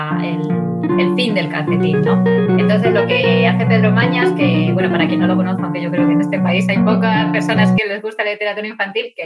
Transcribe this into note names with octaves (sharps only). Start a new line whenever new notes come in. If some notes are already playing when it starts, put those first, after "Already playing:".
D3 F3
A#2 F3
D#4
D3 F#3 F4
D3 F3
B2 F#3 F4
F#4
G#4
B2 F#3 A#4
A#4
G#4
B2 F#3 F#4
G#4
A#2 F3 F#4
A#4
B4
B2 F#3 A#4
B2 F#3
D3 F3 B4
F#4
B2 F#3 D4
D#4
F4
A#2 F#3 F#4
F4
D#4
D#4
A#2 F#3
D3 F3
D3 F3 D4
B2 F#3
A#2 F#3 A#3
B3
D3 F3
B2 F#3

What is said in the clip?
el, fin del calcetín, ¿no? Entonces lo que hace Pedro Mañas, que bueno, para quien no lo conozca, aunque yo creo que en este país hay pocas personas que les gusta la literatura infantil que